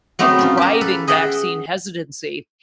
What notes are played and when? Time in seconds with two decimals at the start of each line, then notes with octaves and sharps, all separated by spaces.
0.19 F#3 A3 B3 C4 D#4
0.39 C#4 F4
0.57 G4 A#4
0.81 A4 B4
1.08 G#4 D#5 E5 F#5 G5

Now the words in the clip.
of driving vaccine hesitancy